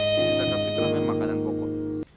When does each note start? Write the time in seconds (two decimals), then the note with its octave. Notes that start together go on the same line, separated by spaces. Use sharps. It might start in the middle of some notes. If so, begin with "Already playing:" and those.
Already playing: G#2 D#5
0.17 D#3 C#4 F4
0.47 G#2
0.76 D#3 A#3 F4